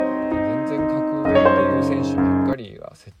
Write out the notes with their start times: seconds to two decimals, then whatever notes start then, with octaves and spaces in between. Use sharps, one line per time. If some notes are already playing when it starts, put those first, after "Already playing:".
Already playing: C4 D#4 C5 C#5 D#5
0.32 D#4
0.78 D#4
1.25 F#2 D#5
1.35 C#5
1.45 C5
1.57 C#5
1.71 C#3
2.18 F#2